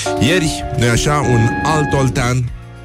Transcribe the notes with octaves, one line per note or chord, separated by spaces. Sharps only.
D4 F#4 F5
G1 C#2 F#2 G#5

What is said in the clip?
Ieri, nu așa, un alt oltean,